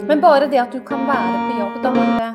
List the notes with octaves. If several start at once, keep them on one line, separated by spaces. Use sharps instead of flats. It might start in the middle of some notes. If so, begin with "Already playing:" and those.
Already playing: G3 G#3
A#3
A#3
C4
A#3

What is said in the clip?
Men bare det at du kan være på jobb, da, Marte.